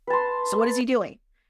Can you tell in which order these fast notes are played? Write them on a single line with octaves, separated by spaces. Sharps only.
B4 A5 C6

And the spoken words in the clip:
So, what is he doing?